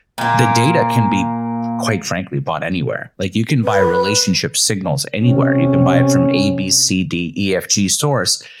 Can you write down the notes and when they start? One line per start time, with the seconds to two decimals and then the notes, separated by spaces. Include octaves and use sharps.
0.18 A#2 A#3
3.64 B4
5.21 C3 C#4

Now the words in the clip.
The data can be quite frankly bought anywhere. Like you can buy relationship signals anywhere. You can buy it from A, B, C, D, E, F, G source,